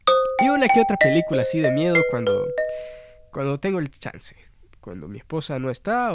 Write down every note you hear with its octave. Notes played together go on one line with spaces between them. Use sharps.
C5 D#6
G5
G5
D#5 B6
C5
D#5
B4 C7
B4
D#5